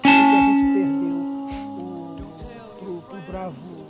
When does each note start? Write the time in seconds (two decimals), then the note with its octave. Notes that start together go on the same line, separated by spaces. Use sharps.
0.05 C#4 A5